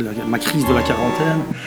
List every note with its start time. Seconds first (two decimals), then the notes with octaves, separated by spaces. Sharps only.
0.15 A#3 D4
0.62 D#2 C#4 C#5 A5 C6
0.98 D#3 F#3 G3